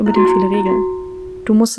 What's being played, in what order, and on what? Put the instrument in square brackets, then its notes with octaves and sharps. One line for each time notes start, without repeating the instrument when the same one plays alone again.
[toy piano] E4
F#4
E4
E4
F#4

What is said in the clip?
unbedingt viele Regeln. Du musst